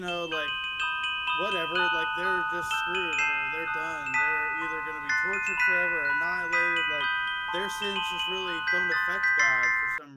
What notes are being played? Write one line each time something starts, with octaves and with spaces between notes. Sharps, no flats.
E7 G7
C6 D#6 G6 D#7 F#7
D#7 F#7
D#7 F#7
B5 D#6 G6 E7 G7
D#7 F#7
B5 D#6 G6 E7 G7
E7 G7
A5 D#6 F#6 D#7 F#7
A5 D#6 F#6
A5 E6 G6 E7 G7
D#7 F#7
D#7
A5 E6 G6 C7 E7
A5 D#6 F#6
E7
A5 D#6 F#6 B6 D#7
C6 F#6
C6 F#6 A6 C7
D#7
E7
B5 F#6 B6 D#7
B5 F#6
B5 D#6 G6 B6 D#7
D#7 F#7
B5 D#6 G6 G7
G7
A5 C6 D#6
G7
E7 G7
A5 C6 D#6 D#7 F#7
D#7 F#7
C6 D#6 F#6
G6 B6
C6 D#6 F#6 A6
G6 B6
C6 E6 G6 A6 C7
A6 C7